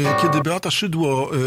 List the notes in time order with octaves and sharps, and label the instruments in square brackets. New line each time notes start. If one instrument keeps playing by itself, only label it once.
[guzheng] A2 G3 C4 F#4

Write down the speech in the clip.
kiedy Beata Szydło